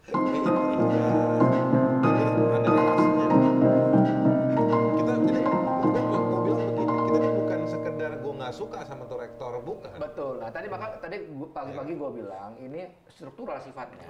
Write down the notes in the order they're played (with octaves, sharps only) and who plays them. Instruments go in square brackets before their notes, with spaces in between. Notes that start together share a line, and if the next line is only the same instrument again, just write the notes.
[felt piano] F3 C4 D#4 C6
F3 C4 D#4 D#6
C6
A#2 F3 D#4
A#2 F3 D#4
C3 F3 C4 C6
C3 F3 C4
A#2 F3 A#3 D#4 D#6
A#2 F3 A#3 D#4
F3 A#3 D#4 D#6
C6
C6
F3 A#3 D#4 C6
C3 D#3 G3 C4 A#5
C3 D#3 G3 C4 D#5
C3 G3 D#4 G5
C3 G3 D#4
A#2 A#3 D#4 A#5
C6
A#2 A#3 D#4
F3 C4 D#4
C6
F3 C4 D#4 A#5
G5
A#2 F3 D#4 C6
A#2 F3 D#4 C6
A#2 A#3 D#4
A#2 A#3 D#4 A#5
C6
C6
A#2 A#3 D#4